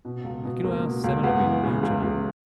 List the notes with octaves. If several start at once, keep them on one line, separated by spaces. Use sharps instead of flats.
B2
C#2
B2
C#2 A#3
B2
C#2
C#2 B3
E3
C#3
C#2
C#2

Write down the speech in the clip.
וכאילו היה סמל הבינוניות שלנו.